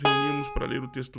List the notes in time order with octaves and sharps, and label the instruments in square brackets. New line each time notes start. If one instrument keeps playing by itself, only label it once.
[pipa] G#4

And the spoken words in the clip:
reunimos para ler o texto